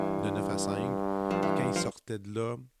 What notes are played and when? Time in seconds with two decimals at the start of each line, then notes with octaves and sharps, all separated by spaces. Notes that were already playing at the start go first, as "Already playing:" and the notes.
Already playing: G2 E3
1.31 F3
1.43 E3
1.76 F3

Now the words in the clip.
de 9 à 5. Puis quand il sortait de là,